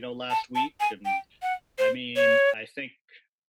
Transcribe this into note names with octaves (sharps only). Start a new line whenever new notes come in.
A5
A5
G#5
G5
F#5
C5
C#5